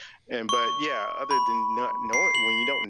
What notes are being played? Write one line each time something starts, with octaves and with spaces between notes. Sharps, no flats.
C#6
B5
C7
F#7